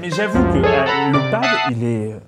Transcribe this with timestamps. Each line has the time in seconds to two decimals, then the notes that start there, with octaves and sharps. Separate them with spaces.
0.12 C5
0.34 C#2 F#2 F3
0.64 G#4 A4 C#5 G#5
0.86 A4 F#5 A#5 B5
1.13 C3 D5 D6
1.42 E5 F#5 A5 D#6 F#6 C7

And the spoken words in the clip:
mais j'avoue que euh, le pad, il est